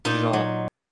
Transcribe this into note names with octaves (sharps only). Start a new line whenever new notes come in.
A#2 D#4
F#3